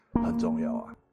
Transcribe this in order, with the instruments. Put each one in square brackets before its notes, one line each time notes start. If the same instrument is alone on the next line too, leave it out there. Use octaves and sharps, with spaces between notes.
[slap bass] A#3